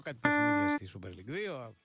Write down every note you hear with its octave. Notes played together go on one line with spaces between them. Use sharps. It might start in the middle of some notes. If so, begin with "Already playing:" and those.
D4